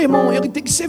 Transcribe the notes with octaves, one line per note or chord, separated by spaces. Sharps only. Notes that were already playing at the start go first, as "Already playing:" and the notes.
F#3 C#4 G#4 D5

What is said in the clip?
irmão, ele tem que ser